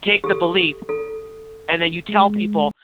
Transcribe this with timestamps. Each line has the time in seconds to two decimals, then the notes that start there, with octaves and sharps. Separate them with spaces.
0.24 G4 A4
0.89 A4
2.09 G#3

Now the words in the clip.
take the belief and then you tell people